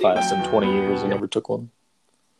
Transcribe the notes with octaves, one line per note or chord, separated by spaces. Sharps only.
F#3 G5
E2
B3
B2